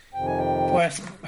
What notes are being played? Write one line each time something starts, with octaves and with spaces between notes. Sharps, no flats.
F2 C3 D#3 G5
G#5
G5